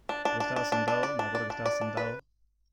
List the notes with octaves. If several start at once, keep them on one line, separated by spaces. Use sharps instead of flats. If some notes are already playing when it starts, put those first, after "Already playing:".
D4
D4
D4
D4
D4
D4
D5
D4
D5
D4
D5
D4
B4